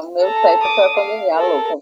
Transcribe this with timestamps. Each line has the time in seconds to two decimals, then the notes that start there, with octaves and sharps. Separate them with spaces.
0.19 A4 A#5
0.62 D6 D#6
0.96 F5
1.34 A4 A#4